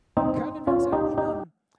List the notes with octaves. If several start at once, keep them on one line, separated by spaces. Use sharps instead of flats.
C4 D#4
C#4 F4
D#4 G4
D#4 G4